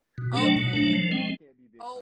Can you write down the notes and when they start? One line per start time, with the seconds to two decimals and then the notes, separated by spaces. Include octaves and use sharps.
0.18 B2
0.36 F#3 A3 D4
0.56 B2
0.73 F#3 A3 D4
0.93 F3
1.11 G#3 C4